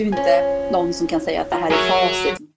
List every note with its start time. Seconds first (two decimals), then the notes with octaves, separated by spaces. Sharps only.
0.12 F3 C#4 G#5
1.52 F4 A#5
1.70 F#3 G#4 A#4 C#5 E5